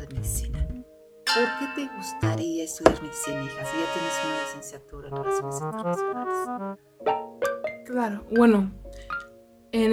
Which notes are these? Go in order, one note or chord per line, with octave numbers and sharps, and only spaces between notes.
G#2
A#1
D3
B3
C4 A4 F6 G6 A6
A2
A#4
D#5
C#4 A#5
C#3
G4
C#3
D#3
A3
F3
G4
B3
F#4
B3
G3
A4 D#5 G5 A5 A#5
B4 C#5 D6 G6
D#5 C7
G6
D#6 F6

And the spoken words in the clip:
de medicina. ¿Por qué te gustaría estudiar medicina, hija, si ya tienes una licenciatura en relaciones internacionales? Claro, bueno, en